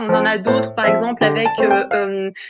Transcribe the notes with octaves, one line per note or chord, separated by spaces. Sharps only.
F3 C4
A2 C5
F3 C4 E5
D3 G5
A5
A3 C4
G5
F5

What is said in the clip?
On en a d'autres, par exemple, avec euh, euh,